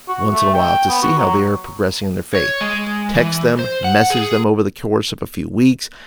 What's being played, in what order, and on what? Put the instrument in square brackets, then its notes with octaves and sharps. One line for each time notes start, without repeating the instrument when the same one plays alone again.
[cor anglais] F#4
A3
G5
B3
F#4
F#3
[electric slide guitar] C#5
G#3
E3
C5
F#5
G#4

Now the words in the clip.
once in a while to see how they are progressing in their faith. Text them, message them over the course of a few weeks,